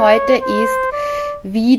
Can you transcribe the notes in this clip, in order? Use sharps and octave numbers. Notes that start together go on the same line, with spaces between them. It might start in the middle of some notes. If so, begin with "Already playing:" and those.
Already playing: C#5
C5
D5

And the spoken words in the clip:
heute ist, wie